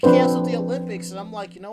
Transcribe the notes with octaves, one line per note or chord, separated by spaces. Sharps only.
F3 C4 D4 B4 C5